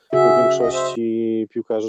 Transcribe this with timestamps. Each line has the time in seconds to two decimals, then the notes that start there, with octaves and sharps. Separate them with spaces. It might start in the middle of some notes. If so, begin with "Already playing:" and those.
0.13 C#3 F#4 G#4 E5
0.61 D2 D#5
0.73 C5 E5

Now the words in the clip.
większości piłkarzy.